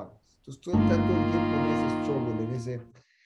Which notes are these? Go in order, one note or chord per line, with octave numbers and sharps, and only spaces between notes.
G1 D#3 A3 A#3 D4 F4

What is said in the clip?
hagas. Entonces todo, está todo el tiempo en ese struggle, en ese,